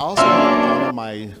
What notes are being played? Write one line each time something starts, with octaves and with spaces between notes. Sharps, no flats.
F#3 A#3 B3 C#4 D4 E5 C6 E6